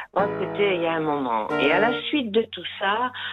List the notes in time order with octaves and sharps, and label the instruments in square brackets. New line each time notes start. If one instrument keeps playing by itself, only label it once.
[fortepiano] A1 G#3 B5 [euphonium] E3
[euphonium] D3 [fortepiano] A#3 E5 C6 [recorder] A#4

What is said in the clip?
Oh, C'était il y a un moment. Et à la suite de tout ça,